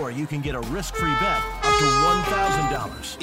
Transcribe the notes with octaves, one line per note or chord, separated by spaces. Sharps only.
A4
G#4
G4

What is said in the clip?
Or you can get a risk free bet up to $1,000.